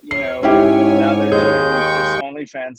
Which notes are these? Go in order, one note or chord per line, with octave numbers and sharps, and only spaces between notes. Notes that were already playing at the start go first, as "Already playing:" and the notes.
C#5 C7
G#2 C#4 E4 G4 C#5 G#5
D#2 G#3 G#4 G6
G5 C#6